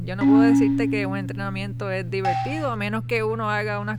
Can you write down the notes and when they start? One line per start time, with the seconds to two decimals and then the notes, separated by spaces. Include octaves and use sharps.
0.21 C#4
2.25 G5